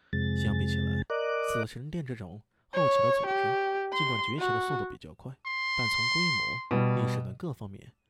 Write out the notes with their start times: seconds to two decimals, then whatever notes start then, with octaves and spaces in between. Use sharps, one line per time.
0.13 F2 C3 G#3 A6
1.10 A#4 D5 D#5 D6 F#6
2.74 C#5
3.27 G4
3.93 C6
4.39 F#4
5.46 C6
6.71 B2 G3